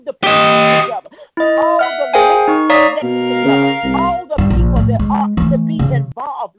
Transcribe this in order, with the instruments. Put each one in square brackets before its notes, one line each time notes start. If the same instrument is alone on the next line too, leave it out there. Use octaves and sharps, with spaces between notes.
[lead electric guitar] G4 D#5
[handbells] E4 D#5
E5 F#5 F6
G#4 A#4 C5 F5 G5 G#5
D#4 C#6
C#5 D5 F5 A#5 D#6 B6
[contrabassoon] B2 [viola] A#4 F5
[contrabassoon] C#3
C2
[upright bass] G2
A#1
A2
G#3
E3 A3
C#3